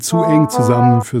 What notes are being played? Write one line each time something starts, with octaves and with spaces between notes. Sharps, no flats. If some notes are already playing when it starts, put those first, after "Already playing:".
A3
B3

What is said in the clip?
zu eng zusammen für